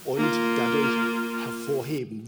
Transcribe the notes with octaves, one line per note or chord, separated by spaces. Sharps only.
A#3 F4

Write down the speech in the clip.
und dadurch hervorheben.